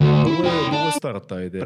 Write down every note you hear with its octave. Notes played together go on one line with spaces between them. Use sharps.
D2
E4
E4 G5
D4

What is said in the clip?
Много е, много е стара тази идея.